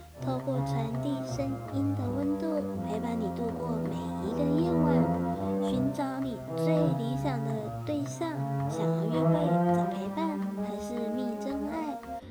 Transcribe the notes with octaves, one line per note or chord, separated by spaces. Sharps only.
C3
C#3
C3
A#2
G#2
G2
F2
E2
F2
E2
E2
F2
G2
C3
E3
C#3
A#2
C3
C#3
E3
E3
F3
G3
G#3
A#3